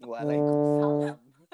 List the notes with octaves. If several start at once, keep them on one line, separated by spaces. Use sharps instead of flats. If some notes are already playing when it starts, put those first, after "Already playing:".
D3